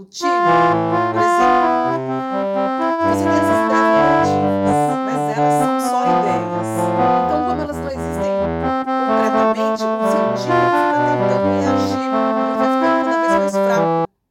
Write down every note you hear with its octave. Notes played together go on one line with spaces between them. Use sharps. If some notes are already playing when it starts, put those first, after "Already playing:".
F4
E3
A2
F4
F4
B3
E4
C3
C4
G3
C4
E4
G2
E4
A3
E4
D3
G2
G3
D3
C4
D3
D3
C4
B3
F3
A2
A2
F3
B3
E2
E2
E2
E2
G3
E2
C4
C4
A3
A3
A3
A3
G3
B2
F4
D4
B2
G3
G2
C4
C4
A3
C4
C4
E4
E4
G3
G3
E3